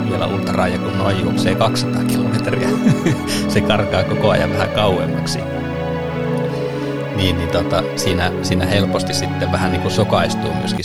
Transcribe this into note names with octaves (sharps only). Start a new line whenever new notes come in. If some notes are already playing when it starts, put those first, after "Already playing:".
Already playing: A2 F#3 B3 D4 C#6 E6
E6
F#6
B2 G#3 B3 D4 E6
E6
C#6
E2 D3 G#3 D4 C#6
D5
C#5
E2 C#3 E3 B3
B4
A4
C#3 G#3 D4 B4
C#5
F#2 D3 F#3 C#4
F#5
G#5
A5
A2 F#3 A3 G#5
F#5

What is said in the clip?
vielä ultraraja, kun noin juoksee 200 kilometriä. Mm. se karkaa koko ajan vähän kauemmaksi. Niin, niin tota, siinä, siinä helposti sitten vähän niin kuin sokaistuu myöskin